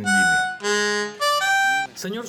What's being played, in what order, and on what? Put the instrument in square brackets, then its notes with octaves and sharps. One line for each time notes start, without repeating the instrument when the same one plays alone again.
[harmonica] F#5
G#3
D5
G5